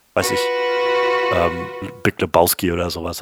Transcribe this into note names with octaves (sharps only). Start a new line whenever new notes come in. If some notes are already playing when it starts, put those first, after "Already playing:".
F4 F#4 B4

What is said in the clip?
weiß ich, ähm, Big Lebowski oder sowas.